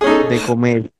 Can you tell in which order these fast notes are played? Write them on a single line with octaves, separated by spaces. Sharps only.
G#4 C#4 D#4 A4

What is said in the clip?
de comer.